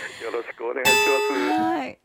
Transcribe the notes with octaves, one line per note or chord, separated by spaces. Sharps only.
G#4 A5 B5
F#5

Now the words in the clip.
よろしくお願いします。はい。